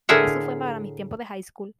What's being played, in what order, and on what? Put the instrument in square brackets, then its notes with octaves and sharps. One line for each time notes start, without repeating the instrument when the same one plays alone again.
[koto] A2 D3 G#4 A#4 E5 F#5